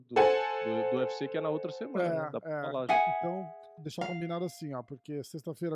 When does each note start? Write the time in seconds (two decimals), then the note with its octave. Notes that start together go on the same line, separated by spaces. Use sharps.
0.16 A4 C5 F#5 G#5
2.89 G#4 E5 F#5 G#5
4.01 F5